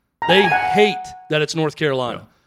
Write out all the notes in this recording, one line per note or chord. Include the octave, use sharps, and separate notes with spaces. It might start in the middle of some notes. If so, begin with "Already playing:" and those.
A#5
G#5
A#5
G#5
F#5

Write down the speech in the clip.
They hate that it's North Carolina